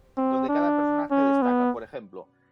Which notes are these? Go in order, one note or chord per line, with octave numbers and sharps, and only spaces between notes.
C4
D4
C#4
B3